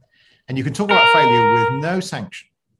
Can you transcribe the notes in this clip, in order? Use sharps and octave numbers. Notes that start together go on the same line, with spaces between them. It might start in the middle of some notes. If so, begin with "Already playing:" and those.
A#4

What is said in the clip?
And you can talk about failure with no sanction.